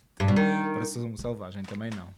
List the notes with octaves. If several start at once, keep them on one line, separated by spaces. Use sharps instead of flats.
G2
B2
D#3